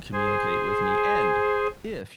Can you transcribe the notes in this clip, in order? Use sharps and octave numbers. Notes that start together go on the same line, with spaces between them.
G#4 C5 G#5